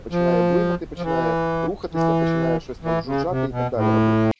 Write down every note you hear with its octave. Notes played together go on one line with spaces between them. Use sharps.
F3
F3
E3
E3
E3
C#3
C3
B2
A2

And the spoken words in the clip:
починає блимати, починає рухатися, починає щось там жужжати і так далі робити.